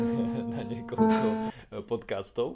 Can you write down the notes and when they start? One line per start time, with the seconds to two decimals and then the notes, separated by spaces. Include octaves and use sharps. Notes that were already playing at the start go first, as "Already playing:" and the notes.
Already playing: A#3
0.98 A3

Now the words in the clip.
na niekoľko uh, podcastov.